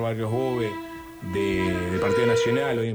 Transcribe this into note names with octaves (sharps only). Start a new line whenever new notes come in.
E4
E4
A#4 B4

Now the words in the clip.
Barrios Bove de- del Partido Nacional, hoy